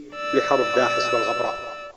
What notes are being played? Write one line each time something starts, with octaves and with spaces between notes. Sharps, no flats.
D5 E6